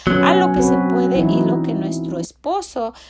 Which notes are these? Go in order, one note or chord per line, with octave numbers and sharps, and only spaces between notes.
F#3 B3 C#4
C4 F#4 B4
E3 D#4 E4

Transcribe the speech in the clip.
a lo que se puede y lo que nuestro esposo